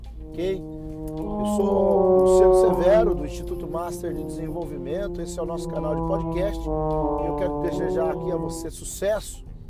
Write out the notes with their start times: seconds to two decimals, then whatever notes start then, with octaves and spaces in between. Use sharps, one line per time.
0.13 D#3
1.22 G#3
1.58 G3
1.95 F#3
2.67 F3
3.03 F3
4.12 D#3
4.48 F3
5.57 E3
6.65 D#3
7.02 D3
7.74 F#3
8.11 E3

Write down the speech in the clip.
Ok? Eu sou o Luciano Severo, do Instituto Master de Desenvolvimento. Esse é o nosso canal de podcast. E eu quero desejar aqui a você sucesso